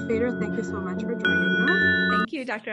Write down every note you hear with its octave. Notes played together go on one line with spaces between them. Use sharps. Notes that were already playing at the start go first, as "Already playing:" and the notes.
Already playing: F#2 C#3 F3 A3 F#6
F#2
F3
F#2
A3
F#2 F#6
F3
A6
F#2
D#6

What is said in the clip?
Fader, thank you so much for joining us. Thank you, Dr.